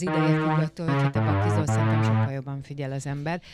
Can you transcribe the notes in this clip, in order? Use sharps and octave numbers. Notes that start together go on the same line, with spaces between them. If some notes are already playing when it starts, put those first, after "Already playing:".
D#3
C#3
A2
G2
G#2
A2